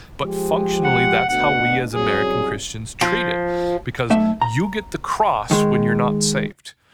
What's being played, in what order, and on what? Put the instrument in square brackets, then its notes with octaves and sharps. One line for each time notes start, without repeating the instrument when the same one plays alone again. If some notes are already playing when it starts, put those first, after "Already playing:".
[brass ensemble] F3 G#3 G4
[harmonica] F#5
[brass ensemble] D2 B2 [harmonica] F#5
[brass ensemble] C2 F#2 F#3 [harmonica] G#4
[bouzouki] F3
[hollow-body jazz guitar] B1 A3 E5
A#5
D#3 G#3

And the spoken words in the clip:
but functionally, that's how we as American Christians treat it, because you get the cross when you're not saved.